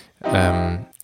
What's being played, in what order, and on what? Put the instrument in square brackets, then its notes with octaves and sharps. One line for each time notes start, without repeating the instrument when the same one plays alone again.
[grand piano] F3 C4 D#4 E4 G4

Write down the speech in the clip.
ähm,